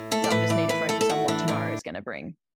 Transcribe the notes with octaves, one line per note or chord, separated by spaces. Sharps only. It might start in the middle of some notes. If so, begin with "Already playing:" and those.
Already playing: A2
A3 A4
D5
A2 B4
E3 D5
A2 B4
A3 A4
A4
A2 F#4
E3 D4
A2 D4